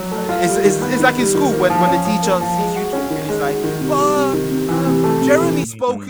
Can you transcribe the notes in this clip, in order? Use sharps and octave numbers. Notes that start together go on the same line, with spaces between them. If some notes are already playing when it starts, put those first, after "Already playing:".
Already playing: F#3
A3
F4
G3
D#3
B3
D#3
G3
D#3
A#3
F3
C#4
F3
A#3
F3
G#3
F#4
C#4
D#3
G#3
F#4
D#3
C3
G3
C3
D#3
C3
E3
C3
A3
C3
E3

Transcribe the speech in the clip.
it's, it's it's like in school when when the teacher sees you talking, he's like, but um, Jeremy spoke Mhm.